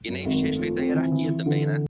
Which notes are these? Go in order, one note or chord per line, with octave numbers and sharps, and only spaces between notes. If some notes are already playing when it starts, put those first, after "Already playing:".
F#2
G#1
A3
F3
C4
E3
E3
E3
D3